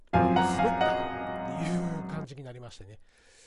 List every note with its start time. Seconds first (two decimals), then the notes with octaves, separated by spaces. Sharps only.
0.13 G#1 F#2 F3 C4 F5 G#5
0.36 F#5 A#5
0.59 F5 G#5
0.81 D#5 F#5